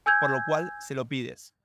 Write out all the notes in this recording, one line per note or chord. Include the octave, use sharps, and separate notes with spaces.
G#5 E6 G6 G#6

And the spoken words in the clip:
por lo cual se lo pides.